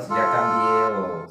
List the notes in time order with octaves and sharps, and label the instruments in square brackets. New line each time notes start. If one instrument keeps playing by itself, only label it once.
[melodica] F4 A4